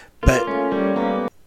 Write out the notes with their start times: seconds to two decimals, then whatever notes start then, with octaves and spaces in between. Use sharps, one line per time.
0.23 A#3 F4
0.47 A3 C#4
0.71 G3 A#3
0.96 A#3 B3